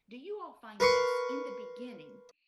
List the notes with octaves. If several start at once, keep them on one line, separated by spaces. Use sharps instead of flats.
A#4 B4 C6 C#6